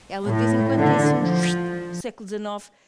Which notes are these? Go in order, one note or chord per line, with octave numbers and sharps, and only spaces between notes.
A2
D3
F3